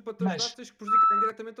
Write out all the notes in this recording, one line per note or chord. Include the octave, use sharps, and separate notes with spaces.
E6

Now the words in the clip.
para te Mas- ajudar tens que prejudicar indiretamente